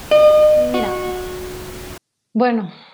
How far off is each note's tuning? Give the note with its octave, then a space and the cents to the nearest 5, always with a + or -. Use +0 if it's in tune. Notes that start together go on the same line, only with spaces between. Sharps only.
D#5 -40
F#4 -20